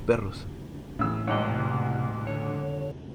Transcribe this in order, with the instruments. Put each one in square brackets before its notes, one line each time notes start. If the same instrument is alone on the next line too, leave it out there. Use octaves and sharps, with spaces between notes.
[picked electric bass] A2 E3 [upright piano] C#3 E6
[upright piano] E1 C2 G#2 [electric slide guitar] C#5 D#5
[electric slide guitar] C3
D3 C#5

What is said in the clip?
perros.